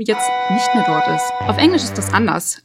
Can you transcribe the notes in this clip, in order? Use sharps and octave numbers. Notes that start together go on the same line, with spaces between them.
B4 F#5
G2